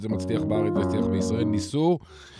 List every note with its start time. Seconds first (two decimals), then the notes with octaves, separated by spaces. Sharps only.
0.11 F#2
0.33 D#3
0.54 F4
0.75 F#2
0.98 A#3
1.19 F#2
1.40 D#4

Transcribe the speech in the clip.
זה מצליח בארה"ב, זה יצליח בישראל. ניסו,